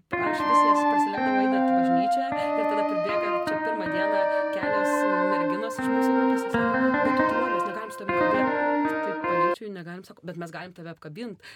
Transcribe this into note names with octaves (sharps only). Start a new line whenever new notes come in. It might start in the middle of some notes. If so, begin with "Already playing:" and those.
F4
D#4
D4 C6
A5
C4 G5
F5
D4 D#5
F4
D#4
D#4 D5
D4 C5
C4 A#4
A#3 C5
C4
D4
C4
D#4
F4
F4 C5
D#4
C4
D4 A#4
D#4
F4 C5